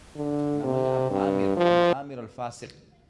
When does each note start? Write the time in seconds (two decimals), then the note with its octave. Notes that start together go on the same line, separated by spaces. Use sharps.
0.16 D3
0.63 C3
1.10 G2
1.57 F3